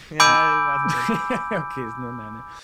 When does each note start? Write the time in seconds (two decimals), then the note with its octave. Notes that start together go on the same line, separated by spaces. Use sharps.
0.20 G#5 B5 D6 E6 G6 D7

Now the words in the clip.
Ja, ich weiß nicht. okay, ist nur meine